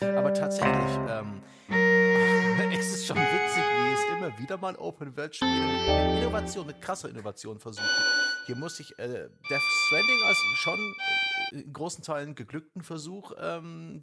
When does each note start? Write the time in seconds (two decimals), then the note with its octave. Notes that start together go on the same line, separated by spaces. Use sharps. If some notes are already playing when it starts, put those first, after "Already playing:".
0.01 G3
0.62 C#2 C3 F#5
1.69 F#3 A#4
3.15 G#4 F#5
3.58 G#4
5.42 F2 C4 G4 A4
5.88 D#2 D#4 D5 G5
7.80 F#6
9.50 D6
11.01 G5